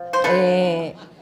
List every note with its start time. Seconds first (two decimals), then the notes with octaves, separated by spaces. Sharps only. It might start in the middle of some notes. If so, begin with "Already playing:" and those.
Already playing: F3
0.13 C5
0.24 D3 A4 B4